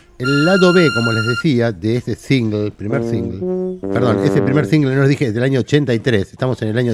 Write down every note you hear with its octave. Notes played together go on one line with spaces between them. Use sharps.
F6
A#2
F#3
G2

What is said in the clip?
El lado B, como les decía, de ese single, primer single, perdón, ese primer single, no os dije, es del año 83, estamos en el año